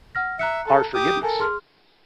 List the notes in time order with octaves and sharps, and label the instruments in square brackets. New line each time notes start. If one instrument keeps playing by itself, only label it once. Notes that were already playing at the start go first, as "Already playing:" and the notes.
[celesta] F#5 F6 A#6
[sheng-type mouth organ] E5 [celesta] A#5 F#6 C#7
[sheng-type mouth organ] A4
G4 D6 D#6
[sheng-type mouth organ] A4 A#4 [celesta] G#5
[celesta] G#4 C6 F6